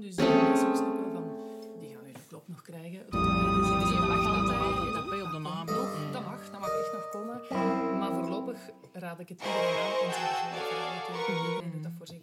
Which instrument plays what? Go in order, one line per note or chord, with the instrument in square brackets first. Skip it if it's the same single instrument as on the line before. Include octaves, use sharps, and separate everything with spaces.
[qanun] A3 C4 C#4 G#4
[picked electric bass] A#1 F2 A2 [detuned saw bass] G3 [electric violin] D#6
[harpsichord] G2 A4 D#5
A#4 D5 D#5
[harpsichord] C2 F#2 [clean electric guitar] C4 E4
[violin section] E4 G#4 A#4 C5 D#5 C#6
F#4 G#4 G5 A5 E6 G6
F#4 G#4 A4 C#5 D5 F5
A#4 B4 C#6